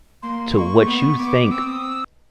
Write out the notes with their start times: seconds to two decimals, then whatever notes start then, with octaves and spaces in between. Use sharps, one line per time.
0.22 A#3 C6
0.54 A#3 C#6
0.86 B3
1.19 B3 D6
1.51 C4 E6
1.67 D#6
1.82 E6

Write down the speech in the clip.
to what you think